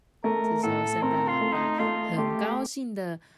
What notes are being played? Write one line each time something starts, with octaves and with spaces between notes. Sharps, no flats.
A3 A#4
A2 A4
C4 A#4
F4
A3
D#4
A3 F4
A3 G4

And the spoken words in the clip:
这时候，圣诞老爸很高兴的